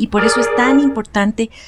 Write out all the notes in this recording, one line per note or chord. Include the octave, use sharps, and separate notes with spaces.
G#4 A#4 D5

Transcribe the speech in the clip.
Y por eso es tan importante